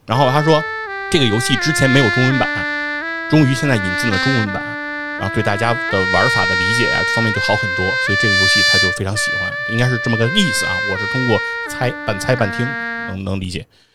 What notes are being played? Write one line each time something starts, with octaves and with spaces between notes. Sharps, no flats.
A4
G4
F4
D4
E4
D4
C4
D4
E4
A#4
C5
D5
D5
D5
C5
A#4
D4
A#3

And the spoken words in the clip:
然后他说，这个游戏之前没有中文版，终于现在引进了中文版。然后对大家的玩法的理解啊方面就好很多，所以这个游戏他就非常喜欢，应该是这么个意思啊。我是通过猜半猜半听能能理解。